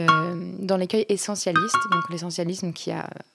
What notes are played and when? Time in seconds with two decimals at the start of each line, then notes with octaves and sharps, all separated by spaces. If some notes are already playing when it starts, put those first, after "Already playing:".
0.08 C#6 F6
1.56 D#6 G6
1.74 C#6 F6
1.92 C#6 F6